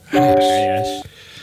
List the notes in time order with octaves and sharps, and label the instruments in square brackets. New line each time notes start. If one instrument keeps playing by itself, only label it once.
[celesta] D4 G4 C#5 F#5